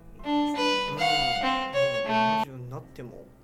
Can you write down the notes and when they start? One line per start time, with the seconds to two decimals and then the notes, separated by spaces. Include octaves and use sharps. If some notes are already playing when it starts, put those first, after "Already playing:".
0.24 D4
0.56 B4
0.99 F5 F#5
1.43 C4
1.73 C#5
2.05 A3